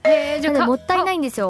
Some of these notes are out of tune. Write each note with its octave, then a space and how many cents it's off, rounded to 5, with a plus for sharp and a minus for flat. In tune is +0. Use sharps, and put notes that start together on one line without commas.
D#5 +10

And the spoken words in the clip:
へえじゃあもったいないんですよ。